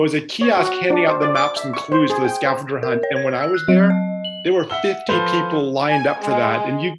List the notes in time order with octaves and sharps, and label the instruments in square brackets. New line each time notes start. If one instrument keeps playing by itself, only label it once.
[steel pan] C#5
F#4
D4
C5
D5
D6
E5
C#6
C5
G#4
G5
C5
[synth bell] A#4
C#5
G#6
E6
F#6
F#3
D#5
F#7
[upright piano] E5 F#5 E6 G7
F3 A4 B4 C5
[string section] G#5
G#3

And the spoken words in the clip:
was a kiosk handing out the maps and clues for the scavenger hunt, and when I was there, there were 50 people lined up for that and you